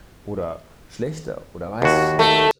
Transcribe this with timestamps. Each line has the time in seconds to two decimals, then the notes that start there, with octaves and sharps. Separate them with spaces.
1.82 D#2 F#4
2.19 A3